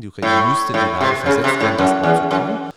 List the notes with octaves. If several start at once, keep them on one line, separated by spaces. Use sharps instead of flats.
A2
A2
C3
C#3
C3
A2
F#2
E2
F#2